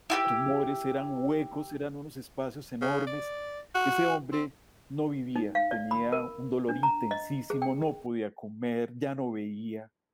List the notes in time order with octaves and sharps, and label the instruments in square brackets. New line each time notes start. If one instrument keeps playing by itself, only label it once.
[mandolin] E4 F#4 G4
[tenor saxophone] C#3
D5
F#4
C4
[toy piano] D#4
F5
D5
B5
A#4
D4
A#5
D#5
G#4
G5